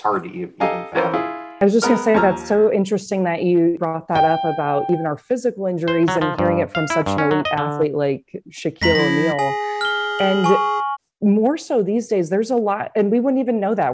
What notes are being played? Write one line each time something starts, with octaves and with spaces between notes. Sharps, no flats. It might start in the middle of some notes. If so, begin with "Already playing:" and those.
G4 A4 D#5 F5 G#5 A#5
E3 C#4 A#4 C5
E4 F4 G#4
G#3 B3 A#4 F6
D#2 F3 A5 A#5 E6 F6
G5
C5
F#3
F3
G2
F5
E4
G2
C#4
F#3
D#5
D3
F2 G#3 A#5 A#6 B6 F#7
F3 E4 A#6
G#4 G#5
F6 G7
F#7
G#5 C#6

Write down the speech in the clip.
hard to even fathom. I was just going to say that's so interesting that you brought that up about even our physical injuries and hearing it from such an elite athlete like Shaquille O'Neal. And more so these days there's a lot and we wouldn't even know that.